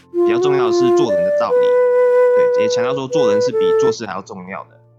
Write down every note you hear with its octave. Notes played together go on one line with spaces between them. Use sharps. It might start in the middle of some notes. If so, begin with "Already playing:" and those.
F4
F#4
F4
D5
B4
B4
A4